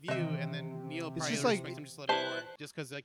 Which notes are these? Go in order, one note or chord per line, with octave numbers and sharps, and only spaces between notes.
C3 D#3 E3 D#5 E5
G3 E4 B4 C5 A5 F#6